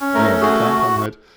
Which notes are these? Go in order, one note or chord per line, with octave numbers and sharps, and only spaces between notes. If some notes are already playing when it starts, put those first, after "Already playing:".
Already playing: C#4
A3 A#4
F#4 G#4